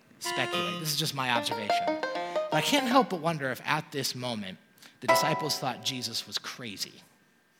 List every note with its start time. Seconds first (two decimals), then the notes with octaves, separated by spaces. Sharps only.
0.25 F4 B5
0.53 F3 D#6
1.36 D4
1.51 A#4
1.70 F5
1.87 D#4
2.03 C5
2.15 F3
2.36 D#5
2.52 A#4
2.78 C4
2.91 F#4
5.08 C3 F#3 E5 B5